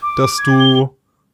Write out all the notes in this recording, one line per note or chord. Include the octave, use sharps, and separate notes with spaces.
D6
G#6
G7